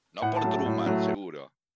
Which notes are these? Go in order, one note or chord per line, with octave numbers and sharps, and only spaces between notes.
A2 F#5
A5
F#3 A3
A5
A2
F#3 A3